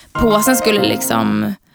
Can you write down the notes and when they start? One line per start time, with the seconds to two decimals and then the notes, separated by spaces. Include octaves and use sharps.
0.15 D#3 A#3 D#4 C6 F6
0.31 C6 F6
0.46 C5 F5
0.62 D#5
0.78 C3 F3 A#3 D#4 C5 F5